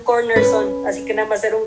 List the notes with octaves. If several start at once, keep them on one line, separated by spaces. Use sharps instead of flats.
C#4 B4